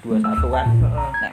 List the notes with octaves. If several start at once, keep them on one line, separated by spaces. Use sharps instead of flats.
A3
E6
D2
A5
A#2
B1
A#5
G#6